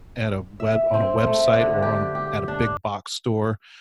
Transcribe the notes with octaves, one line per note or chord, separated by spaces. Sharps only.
E5
C4
A3
D5
D3
G4
G4
D4